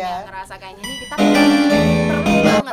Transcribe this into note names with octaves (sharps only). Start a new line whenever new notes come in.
B5
G#3 B3 D4 F4 D#5
C#4 D4 D5 G5 A5 B5
E2 A3 D5
C#2 D#4 F4 D#6
A2 D#3 D#4 F#4 A4